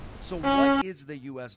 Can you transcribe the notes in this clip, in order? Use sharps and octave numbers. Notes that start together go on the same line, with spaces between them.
C#4